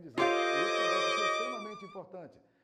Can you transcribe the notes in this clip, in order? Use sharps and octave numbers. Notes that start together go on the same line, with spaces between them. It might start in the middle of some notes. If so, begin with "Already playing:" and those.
F4 G4 A4 C5 C#5 D#5 F5 D6